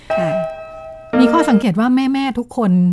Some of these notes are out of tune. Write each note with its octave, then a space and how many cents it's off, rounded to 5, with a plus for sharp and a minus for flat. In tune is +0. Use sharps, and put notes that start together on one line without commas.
E5 -45 G5 +0
A#3 +0 A#4 -25 D#5 -30